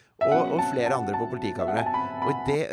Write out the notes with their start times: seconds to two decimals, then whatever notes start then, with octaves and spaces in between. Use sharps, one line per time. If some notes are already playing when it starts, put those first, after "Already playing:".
0.21 E5
0.32 B2 F#3 C#4 F#5
0.58 A5
0.86 A5
1.13 A5
1.59 E5
1.68 F#5
1.77 G#5
1.86 A5
1.94 B5
2.22 B5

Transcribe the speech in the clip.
og, og flere andre på politikammeret. Og i det